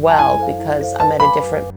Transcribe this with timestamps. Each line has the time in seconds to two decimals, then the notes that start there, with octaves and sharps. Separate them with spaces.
0.10 A5
0.19 E4 G#5
0.39 A4 C5 F5
0.59 E4
0.80 A4 C5 F5
0.99 B4 A5
1.20 F5 G#5 B5 D6
1.40 B4